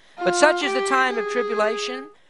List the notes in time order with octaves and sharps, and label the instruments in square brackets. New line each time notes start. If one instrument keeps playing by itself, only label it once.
[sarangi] F4
G4
G#4